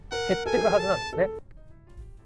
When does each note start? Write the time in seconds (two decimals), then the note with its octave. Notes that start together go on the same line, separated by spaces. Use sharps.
0.11 A#4 F#5
0.29 A#4
0.46 A4 G#5
0.57 G#4
0.68 A4
0.79 A5
1.13 A4